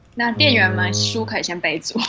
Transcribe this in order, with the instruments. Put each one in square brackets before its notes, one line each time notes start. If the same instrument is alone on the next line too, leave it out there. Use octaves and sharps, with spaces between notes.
[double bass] G#2